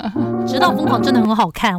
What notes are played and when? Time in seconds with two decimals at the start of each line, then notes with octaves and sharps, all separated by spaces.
0.16 A#2
0.33 F#4
0.49 C4
0.67 G#3
0.84 A#2
1.01 F#4